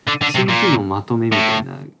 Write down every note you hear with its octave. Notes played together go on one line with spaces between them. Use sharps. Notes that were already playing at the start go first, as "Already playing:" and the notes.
D3
D3
C3
A#2
A2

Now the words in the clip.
新機能まとめみたいな